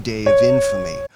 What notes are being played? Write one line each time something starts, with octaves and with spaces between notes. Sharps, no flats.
C#5